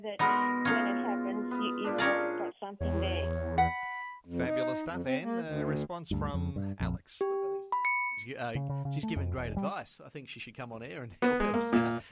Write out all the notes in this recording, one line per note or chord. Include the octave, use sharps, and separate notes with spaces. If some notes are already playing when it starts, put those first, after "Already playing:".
B2 G#3 B3 D#4 A#4
C#4 D#4 F4
B3
A#2 D4
C#4 D4 G#4 A#4 D5
E2 C#5
F#5 B5
F2
D#4
F2
C4
A#3
D2
D2 G2
F2
G2
A#1 F2
G4
B5
C#7
C#3
C#3
C#3
A3
F2
E1
G3
B3
G#3
A#3
A#2